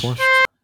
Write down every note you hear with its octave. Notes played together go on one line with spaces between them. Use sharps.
C5